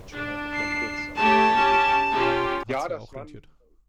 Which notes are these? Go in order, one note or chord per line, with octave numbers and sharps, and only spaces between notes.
D4
C7
A3 G4 C#5 A5
C#4 G4
C#4 F4 G4